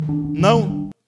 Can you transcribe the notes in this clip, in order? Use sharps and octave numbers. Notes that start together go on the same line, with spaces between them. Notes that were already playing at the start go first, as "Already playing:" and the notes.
Already playing: D#3
D4
D4
D#3
G3
D4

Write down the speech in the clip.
Não,